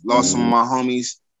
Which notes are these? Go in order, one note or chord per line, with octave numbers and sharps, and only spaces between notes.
F#2 D#3 G3 C4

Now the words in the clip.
Lost some of my homies.